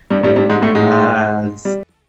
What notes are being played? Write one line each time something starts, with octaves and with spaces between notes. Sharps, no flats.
G2 G3
G2 G3
G2 G3
G#2 G#3
A2 A3
G#2 G#3
G3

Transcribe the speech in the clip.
É, mas,